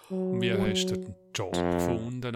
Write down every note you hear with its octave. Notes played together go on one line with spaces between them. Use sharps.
F#3
F2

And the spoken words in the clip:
wie hast du den Job gefunden?